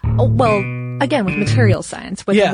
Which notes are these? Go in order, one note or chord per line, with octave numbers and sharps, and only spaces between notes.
D1
B2
D3
A2